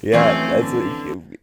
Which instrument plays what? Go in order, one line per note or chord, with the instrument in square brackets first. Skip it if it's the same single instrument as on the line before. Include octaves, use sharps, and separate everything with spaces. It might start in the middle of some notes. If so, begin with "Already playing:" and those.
[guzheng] F2 E3 F#3 [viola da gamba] A3 C4 C#4
[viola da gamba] D3